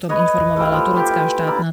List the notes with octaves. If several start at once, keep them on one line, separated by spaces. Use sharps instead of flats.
B4 C#5 D#5
A3 E4 G4 F5
F3
F4 G4 D6
E3
A#3 D4 E4 D5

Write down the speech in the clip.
tom informovala turecká štátna